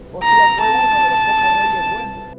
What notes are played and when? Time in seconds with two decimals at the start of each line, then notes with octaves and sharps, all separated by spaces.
0.23 A#5
0.62 A5